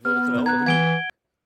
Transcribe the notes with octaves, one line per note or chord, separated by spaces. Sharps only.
B3 F6
A#5 F#6 G#6
E3 F#5 G#6 D7 G7